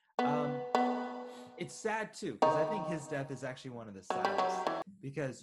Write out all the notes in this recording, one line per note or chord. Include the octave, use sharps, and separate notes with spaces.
B3
B3
D#3 D#4
F#3
G3
F#3
E3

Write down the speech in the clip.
Um it's sad too because i think his death is actually one of the saddest because